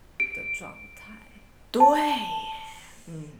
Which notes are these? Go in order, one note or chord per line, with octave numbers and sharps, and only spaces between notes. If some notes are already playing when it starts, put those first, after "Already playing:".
D7
A5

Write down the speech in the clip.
的状态。对，嗯。